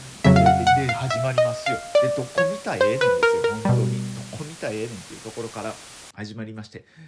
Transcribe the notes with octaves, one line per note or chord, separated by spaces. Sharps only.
F2 C#3 F#3 E5
F5
F#5
F#5
F5
E5
D#5
F5
D5
C#5
C5
B4
A#4
A#4
B2 G3